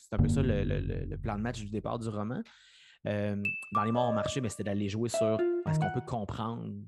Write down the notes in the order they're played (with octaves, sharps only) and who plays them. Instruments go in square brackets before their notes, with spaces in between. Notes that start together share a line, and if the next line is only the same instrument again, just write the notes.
[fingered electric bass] F1 G2 D3 A#3
[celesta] E7
D6
[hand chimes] D5 D#5
[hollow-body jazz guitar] E5
F4
D#3
F#5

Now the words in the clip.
C'est un peu ça le, plan de match du départ du roman. Euh, dans les morts au marché, ben, c'était d'aller jouer sur est-ce qu'on peut comprendre